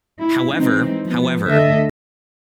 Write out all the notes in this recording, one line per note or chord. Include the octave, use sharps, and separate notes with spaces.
E4
E3 G#3 C4 D#4
F3 B3
D2 D3 A3 A4 D#5 E5